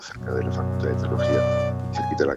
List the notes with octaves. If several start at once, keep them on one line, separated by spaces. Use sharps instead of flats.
F#2 B2
D5
G#5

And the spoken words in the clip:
cerca de la Facultad de Teología, cerquita de la